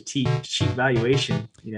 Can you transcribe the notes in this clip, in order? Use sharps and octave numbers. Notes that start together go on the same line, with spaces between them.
B2 D3
G2 B2
A2 C3
B2 D3
C3 E3